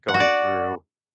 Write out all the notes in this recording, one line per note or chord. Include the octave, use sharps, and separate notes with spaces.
F#5
F#4
D5